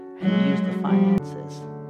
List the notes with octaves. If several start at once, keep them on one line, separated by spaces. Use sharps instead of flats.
F#3 G#3
F3 G3